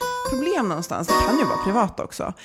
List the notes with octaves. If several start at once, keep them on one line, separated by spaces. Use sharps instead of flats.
B4
C5
B3 D4 D#4 F#4 D#5